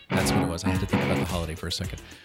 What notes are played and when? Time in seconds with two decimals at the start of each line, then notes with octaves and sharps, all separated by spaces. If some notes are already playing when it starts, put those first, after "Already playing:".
0.11 F#2 C#3 G#3 C#4 F#4 B4
0.29 E2
0.39 F#2
0.66 F#2
0.93 F#2 C#3 G#3 C#4 F#4 B4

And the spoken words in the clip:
That's what it was. I had to think about the holiday for a second.